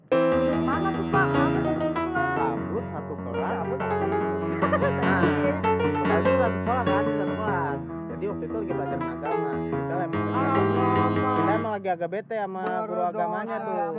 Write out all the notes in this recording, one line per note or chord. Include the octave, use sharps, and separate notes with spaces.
E3 C4
E2
E2
E2
E2
C#3
E2 C#4
E2
D#4
E2 D#4
E2 E4
C#3 F4
E2 A4
F#2
C#3
F#2
F#2
A#4
F#2
A#4
C#3 G4
F#2 A4
G#4
E3 G4
G#4
F#2
E3
F#2
C#3
F#2
D3
F#2
F#2 A4
A#4
D3
A4
F#2 G#4
F#2 C5
F#2
F#2
D3 C#5
D3
F#2
C#3
E2
E3
E2
E2
E2
C#3 G4
F4
E2
E4
E3
A4
E3 G#4
E2
C#3
E3
G#2
E3
G#2 G4
E3
G#2
G#2
E3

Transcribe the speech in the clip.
Waduh ke mana tuh pak kenapa cabut satu kelas Cabut satu kelas. Cabut apa tadi? Tadi tuh kayaknya. Nah, pas itu satu sekolah kan, satu kelas. Jadi waktu itu lagi pelajaran agama. Kita emang lagi agak Agama. kita emang lagi agak bete sama guru agamanya tuh.